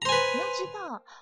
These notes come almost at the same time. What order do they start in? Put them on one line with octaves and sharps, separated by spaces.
A#5 C5 G#5 B4